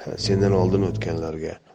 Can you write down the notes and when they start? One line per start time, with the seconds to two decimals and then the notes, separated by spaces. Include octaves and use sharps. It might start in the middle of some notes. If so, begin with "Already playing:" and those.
0.15 G#1 A2